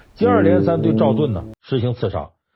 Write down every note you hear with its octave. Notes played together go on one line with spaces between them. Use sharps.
G2
A2